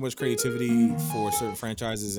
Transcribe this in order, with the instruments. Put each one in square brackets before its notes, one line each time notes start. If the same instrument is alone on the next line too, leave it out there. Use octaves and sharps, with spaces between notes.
[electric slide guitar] G#4
A#4
A#3
D#3
G#5
A4